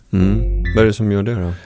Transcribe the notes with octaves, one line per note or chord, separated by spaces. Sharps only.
G1 F3
F2 A6 B6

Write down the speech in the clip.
mm. vad är det som gör det då?